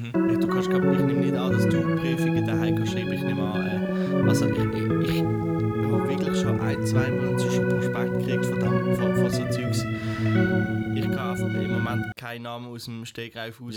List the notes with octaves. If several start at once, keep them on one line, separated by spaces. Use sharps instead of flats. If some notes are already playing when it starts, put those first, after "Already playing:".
F#3 E4
F#3
F#3 F#4
F#3
C#3 A4
C#3
F#3
F#3
A2 B4
E3
C#5
E3
G#5
E3
E3 G#5
A2
E3
A2
F#3
C#3
F#3
F#3
F#3 G#5
F#3
D5
F#3
D5
C#3
A2 B4
A2
A2 A4
A2
E3 G#4
E3
A2
E3
A2
A2
F#3
F#3
F#3 A4
A2
A2 B4
A2
B2 B4
F#3
B2
F#3
B2
B2
F#3
B2
F#3 B4
F#3
B2 C#5
F#3
F#3 D5
B2
B2 E5
D5
B2
E5
A2
A2
A2
A2
E5
F#3 F#5
A2
A2
A2
F#3
F#3
A2
F#3
A2
A2